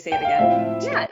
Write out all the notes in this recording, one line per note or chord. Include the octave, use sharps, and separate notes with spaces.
G5
F5
A2 F3 C4 E4 E5